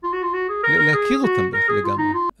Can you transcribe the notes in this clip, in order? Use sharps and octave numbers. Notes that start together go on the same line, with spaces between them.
F4
F#4
F4
F#4
G#4
A#4
A#4
G#4
F#4
A#4
G#4
F4
D#4
F4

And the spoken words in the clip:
להכיר אותם לגמרי.